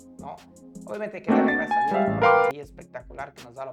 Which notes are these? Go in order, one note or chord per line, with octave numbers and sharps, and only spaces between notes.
A3 A#3 C4 D4 F#4
A6
G#5
G3 G#3 E5 F5
A1
A#4 B4 F5 G5 C6 D6